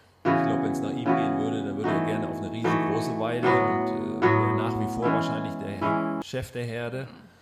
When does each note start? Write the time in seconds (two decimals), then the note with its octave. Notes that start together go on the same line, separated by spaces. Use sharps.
0.25 C#3 E3 B3 F#4
1.06 C#3 E3 B3 F#4
1.84 E3 A3 D#4 F#4
2.64 E3 A3 D#4 F#4
3.43 A2 F#3 B3 F#4
4.22 A2 F#3 B3 F#4
5.02 E3 G#3 C#4 E4
5.81 E3 G#3 C#4 E4